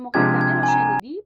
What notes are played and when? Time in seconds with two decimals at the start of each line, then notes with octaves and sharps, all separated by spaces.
0.14 C3 F3 G#3 D4 G4 G#6
0.41 G#6
0.63 G#5
0.69 A#5